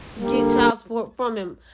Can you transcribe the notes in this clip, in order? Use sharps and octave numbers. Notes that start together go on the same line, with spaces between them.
D3 G3 A#3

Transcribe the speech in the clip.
get child support from him.